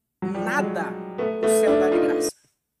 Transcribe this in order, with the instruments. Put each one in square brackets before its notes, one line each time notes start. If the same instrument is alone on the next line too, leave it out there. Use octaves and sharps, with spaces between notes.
[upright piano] F#3
F3 G3
F#3 G#3
A3 B3
A3 B3
D4 E4
D#4 F4